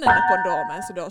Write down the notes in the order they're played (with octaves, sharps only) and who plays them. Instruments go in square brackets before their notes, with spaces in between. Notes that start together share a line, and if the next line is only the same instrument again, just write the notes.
[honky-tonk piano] F#5 A#5 F#6 G6 A6